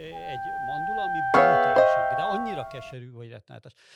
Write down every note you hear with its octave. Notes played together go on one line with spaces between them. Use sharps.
G5
B3 G#4 C#5 E5 F5 C#6
C5 D#5